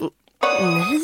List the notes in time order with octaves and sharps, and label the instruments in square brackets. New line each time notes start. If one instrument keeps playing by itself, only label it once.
[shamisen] C#5 D5 F#5 [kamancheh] D#6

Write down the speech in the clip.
Nej.